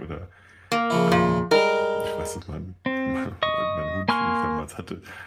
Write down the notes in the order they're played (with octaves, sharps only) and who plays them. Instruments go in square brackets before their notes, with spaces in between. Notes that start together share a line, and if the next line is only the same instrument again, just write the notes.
[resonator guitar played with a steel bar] A#3
[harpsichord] C#3 F3 E4
[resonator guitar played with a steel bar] A#2
[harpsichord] G3 G#3 [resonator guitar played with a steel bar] A#4
[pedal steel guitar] C4
D#5 C#6
A#3 G#5 C6 C#6 F6